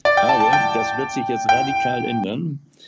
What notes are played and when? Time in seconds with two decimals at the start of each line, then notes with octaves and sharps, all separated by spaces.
0.05 D5
0.17 G5
0.29 A5
0.40 A5
0.53 G5
1.49 G5